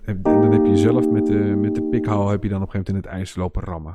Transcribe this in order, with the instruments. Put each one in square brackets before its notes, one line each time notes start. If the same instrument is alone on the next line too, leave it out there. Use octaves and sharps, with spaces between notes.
[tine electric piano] A#3 D#4 G4